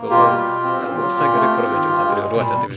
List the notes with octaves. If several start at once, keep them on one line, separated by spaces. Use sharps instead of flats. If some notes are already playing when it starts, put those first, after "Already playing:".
Already playing: A#3
B2 F4 G4
G3
B2
C4
A#2
F#3
A#2
A3
C4
D#3
G2
G#3
A#2
G3